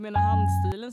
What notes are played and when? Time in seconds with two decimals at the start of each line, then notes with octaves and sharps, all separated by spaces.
0.16 F#2 G#5
0.32 F#2